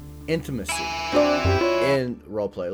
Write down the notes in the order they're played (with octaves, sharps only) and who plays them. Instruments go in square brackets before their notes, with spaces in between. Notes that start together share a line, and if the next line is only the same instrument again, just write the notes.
[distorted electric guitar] E4 G#5
[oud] C4 F#4 D5 [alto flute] D4
[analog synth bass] F#2 [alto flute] G4
[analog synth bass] F4 [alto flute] C#5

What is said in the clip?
intimacy in roleplay.